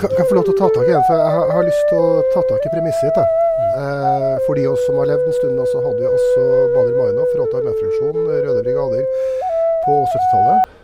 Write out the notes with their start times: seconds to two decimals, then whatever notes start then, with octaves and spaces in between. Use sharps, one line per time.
0.09 C5
0.27 B4
0.39 A4
0.44 G4
0.62 A4
0.79 B4
0.95 F#5
1.12 E5
1.30 D5
1.40 C5
1.50 D5
1.99 C5
2.60 D5
2.66 E5
4.03 F#5
4.20 E5
4.37 C5
4.54 B4
6.01 C5
6.08 B4
7.44 A4
7.53 B4
7.61 A4
8.14 A4
8.30 B4
8.47 B4
8.64 B4
8.82 C5
9.42 F#5
9.49 E5
9.84 F#5
10.11 E5
10.19 F#5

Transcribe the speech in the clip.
Kan, kan jeg få lov til å ta tak i en? For jeg har, har lyst til å ta tak i premisset ditt. Mm. Eh, for de oss som har levd en stund, så hadde vi også Bader Meinhof, Råta arméfraksjon, Røde brigader på 70-tallet.